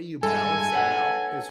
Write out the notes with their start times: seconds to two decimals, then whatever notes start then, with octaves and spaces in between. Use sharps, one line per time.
0.23 G2 G#3 E4 A4 G#5
0.72 B4 C#5 F#5